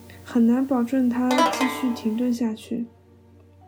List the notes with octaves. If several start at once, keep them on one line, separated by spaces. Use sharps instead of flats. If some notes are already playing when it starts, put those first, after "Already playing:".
D4
E4
G3
A#3
D3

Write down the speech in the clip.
很难保证它继续停顿下去。